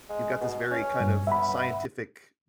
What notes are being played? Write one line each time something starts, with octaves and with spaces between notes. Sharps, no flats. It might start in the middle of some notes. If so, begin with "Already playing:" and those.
G#3
B2
C#4
G2
B3 E5 B5